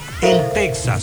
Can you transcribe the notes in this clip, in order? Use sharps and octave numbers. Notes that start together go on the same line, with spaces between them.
E4 A4 A#4 C5 E5 F5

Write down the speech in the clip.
En Texas.